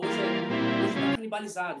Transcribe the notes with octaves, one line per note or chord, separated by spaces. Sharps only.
E3 G3 A#3 F4
A#2 G3 C4 E4
C#3 G3 C#4 F4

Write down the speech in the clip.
Hoje é hoje tá canibalizado.